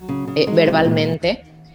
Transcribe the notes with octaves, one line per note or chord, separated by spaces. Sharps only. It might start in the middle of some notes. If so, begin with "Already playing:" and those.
Already playing: F#3
C#3
C#3
F#3 G#3
C3
A#2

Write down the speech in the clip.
eh, verbalmente,